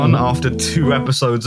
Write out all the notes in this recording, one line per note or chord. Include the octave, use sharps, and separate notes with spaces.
E2 B3
A3
A3 B3